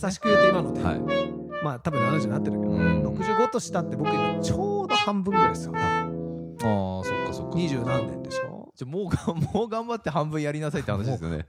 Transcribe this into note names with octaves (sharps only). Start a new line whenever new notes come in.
D#2 C#3 F3 D5
C#5
D5
G#2 F3 C#5
B4
A4
G#2 E3
G#4
G#4
E2 C#3 E3 A4
A4
A#4
C2 C3 F3 B4
C#5
C5